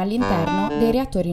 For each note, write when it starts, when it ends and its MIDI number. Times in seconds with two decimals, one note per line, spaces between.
0.20 0.44 43
0.47 0.67 62
0.69 0.91 50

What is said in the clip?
all'interno dei reattori